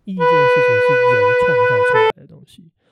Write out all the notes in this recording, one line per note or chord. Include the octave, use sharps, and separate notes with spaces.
B4
A4